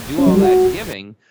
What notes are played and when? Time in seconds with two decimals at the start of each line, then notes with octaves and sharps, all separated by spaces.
0.18 C#4
0.26 F#3
0.34 G3
0.42 F#4